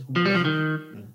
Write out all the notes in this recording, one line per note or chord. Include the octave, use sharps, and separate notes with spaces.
F3
G3
F3
D#3